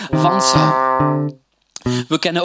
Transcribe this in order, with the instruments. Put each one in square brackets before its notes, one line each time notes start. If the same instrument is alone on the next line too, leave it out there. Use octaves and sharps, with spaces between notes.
[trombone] C3 [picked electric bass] D#3
[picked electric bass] D#3
D3
B2